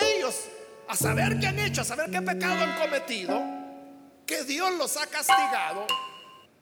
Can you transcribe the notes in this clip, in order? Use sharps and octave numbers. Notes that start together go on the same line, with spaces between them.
A4 C#5
F#1 D#2 A4
F#3
E4 F5
C#4 C#5 F5 F#5 G#5 E6
G5 C6 C#6 F#6 G6
C6 F7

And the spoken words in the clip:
Ellos, a saber qué han hecho, a saber qué pecado han cometido, que Dios los ha castigado